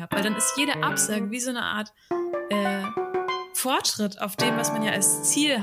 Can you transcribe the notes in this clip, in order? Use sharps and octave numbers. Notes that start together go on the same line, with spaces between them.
F3 C#4 D#4 A5
B4 C5 E5
B4
D#3
D3 G3 C#4 F#6
A#3
F4
D5
C6
F#5
D6
F#4
F#4
C6
D3 E3 G3 A3 B3